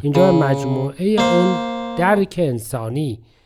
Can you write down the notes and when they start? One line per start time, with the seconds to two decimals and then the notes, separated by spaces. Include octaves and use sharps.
0.15 C#3
1.18 A#3 C5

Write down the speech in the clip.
اینجا به مجموعه اون درک انسانی